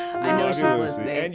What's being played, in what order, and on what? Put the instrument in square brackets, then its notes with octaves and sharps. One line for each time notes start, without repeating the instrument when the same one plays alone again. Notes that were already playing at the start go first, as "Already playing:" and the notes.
Already playing: [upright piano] F4
F4
[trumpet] D#4
[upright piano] F4
[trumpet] D#4 [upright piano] F4
[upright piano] D4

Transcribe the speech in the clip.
We I know love she's you, Lucy. listening. And